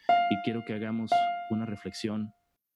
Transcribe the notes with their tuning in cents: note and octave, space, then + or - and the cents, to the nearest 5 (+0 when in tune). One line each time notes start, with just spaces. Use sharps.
F5 +0
F5 +0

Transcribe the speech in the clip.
y quiero que hagamos una reflexión